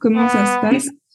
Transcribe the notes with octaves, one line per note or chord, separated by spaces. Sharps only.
B3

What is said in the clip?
Comment ça se passe?